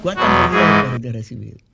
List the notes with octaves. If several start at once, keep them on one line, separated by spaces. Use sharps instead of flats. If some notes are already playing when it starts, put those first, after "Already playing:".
E2 B2 F#3 F#4
G#2 E3 G#3 G#4